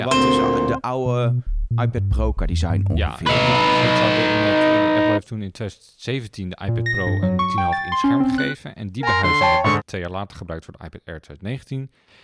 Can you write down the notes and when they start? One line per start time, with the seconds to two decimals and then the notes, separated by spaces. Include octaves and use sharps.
0.11 D2 A#2 C4 C5
1.06 B2
1.47 D1
1.71 A#2
1.97 G2
2.13 B1
2.37 D#1
2.52 E2
2.70 G2
2.94 D#2
3.26 D#4 B4
6.68 A#2
6.86 A#6
7.07 G2
7.23 F#3
7.39 C#6
7.58 G5
7.73 A6
7.92 C6
8.04 C#4
8.20 C4
8.38 F#6
9.03 A#4 G#5 C6
9.24 D3 C6
9.41 C#5 G5 A5
9.64 G#2 D3 C#6